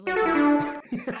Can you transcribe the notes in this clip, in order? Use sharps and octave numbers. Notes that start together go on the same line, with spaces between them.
F#4
A4
E4
D4